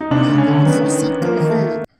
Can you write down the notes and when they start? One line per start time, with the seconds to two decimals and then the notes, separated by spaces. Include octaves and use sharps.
0.01 D#4
0.11 C3 D4
0.29 C#3
0.38 C#4
0.48 D3
0.66 D#3 B3
0.85 D#3
1.03 D#3
1.21 F3 A#3
1.40 D#3
1.50 A3